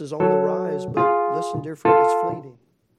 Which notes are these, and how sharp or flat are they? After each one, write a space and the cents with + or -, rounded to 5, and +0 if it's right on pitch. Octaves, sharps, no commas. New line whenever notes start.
F#3 +0 A4 +0
F4 +0 G#4 +0
F4 +0 A4 +0